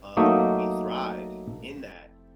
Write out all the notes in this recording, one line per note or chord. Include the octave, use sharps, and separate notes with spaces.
F#3 A3 A#3 D#4